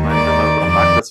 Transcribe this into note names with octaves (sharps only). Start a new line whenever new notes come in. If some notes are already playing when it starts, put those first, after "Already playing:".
Already playing: D#2 D#3
D5
F2 D#3 D5